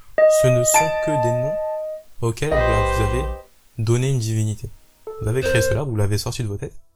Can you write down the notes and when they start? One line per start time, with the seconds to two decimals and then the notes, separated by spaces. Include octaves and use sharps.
0.18 D#5
0.74 A5 D7
2.51 A#1 G4 B4 C5 D#5
5.07 A4
5.42 F2 A#4 C5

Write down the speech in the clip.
ce ne sont que des noms auxquels vous avez donné une divinité. Vous avez créé cela, vous l'avez sorti de vos têtes,